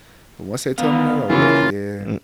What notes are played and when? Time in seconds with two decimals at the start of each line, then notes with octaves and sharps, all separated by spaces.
0.78 D3 B3 F5
1.30 C#3 E3 A#3 C#4 F4 A#4